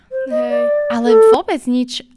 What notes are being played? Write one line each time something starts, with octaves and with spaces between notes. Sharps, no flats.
C5
D#5
D5
A4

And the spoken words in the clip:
Hej. Ale vôbec nič.